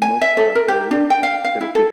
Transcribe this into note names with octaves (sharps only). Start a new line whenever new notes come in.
G#5
E5
A4
A#4
G4
D4
G5
F5
F5
E4
A4